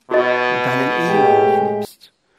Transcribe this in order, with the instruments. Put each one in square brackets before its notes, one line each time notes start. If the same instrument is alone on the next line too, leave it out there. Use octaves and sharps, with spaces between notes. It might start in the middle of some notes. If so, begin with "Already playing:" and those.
[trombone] B2 [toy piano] F#4 D#5
[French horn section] A2 G#3 [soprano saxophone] G4